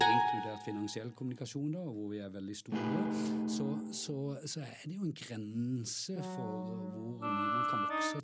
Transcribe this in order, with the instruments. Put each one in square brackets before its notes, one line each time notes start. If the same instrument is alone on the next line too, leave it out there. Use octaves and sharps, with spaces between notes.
[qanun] F#5 G#5 A#5
[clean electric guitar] A3 D#4 G4 G#4 B4
[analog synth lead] F#3
[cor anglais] D4 [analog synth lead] E6
[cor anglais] D#4 [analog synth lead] A6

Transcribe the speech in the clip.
inkludert finansiell kommunikasjon, da, hvor vi er veldig store, så, så, så er det jo en grense for hvor mye man kan vokse,